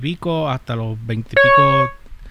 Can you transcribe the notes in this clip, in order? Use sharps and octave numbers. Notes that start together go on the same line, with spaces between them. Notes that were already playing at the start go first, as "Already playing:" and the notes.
C#5